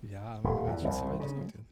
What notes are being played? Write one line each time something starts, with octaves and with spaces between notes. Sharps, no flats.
D#1
E2
C2
C#3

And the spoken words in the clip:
Ja, haben wir mehrmals Die schon Zeit diskutiert.